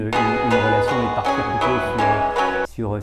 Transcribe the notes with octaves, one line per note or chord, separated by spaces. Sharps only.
B2 B3 G#4
B2 B3 G#4 B4
G#3 C#4 F#4
F#3 C#4 G#4
F#3 E4 B4
E3 G#3 C#4
F#3 C#4 F#4 B4